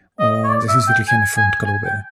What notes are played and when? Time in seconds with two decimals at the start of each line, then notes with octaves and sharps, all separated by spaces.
0.19 D#5
0.44 C#5
0.49 D5
0.69 E5
0.88 G5
1.08 G#5
1.37 G#5
1.66 G#5
1.85 G5